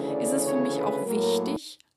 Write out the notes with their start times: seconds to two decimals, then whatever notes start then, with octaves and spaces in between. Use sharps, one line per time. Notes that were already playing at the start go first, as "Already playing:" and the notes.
Already playing: D2 C#3 E3
0.08 D5
0.40 C#5
0.73 B4
1.04 A2 F#3 A#3 A#4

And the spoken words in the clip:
ist es für mich auch wichtig,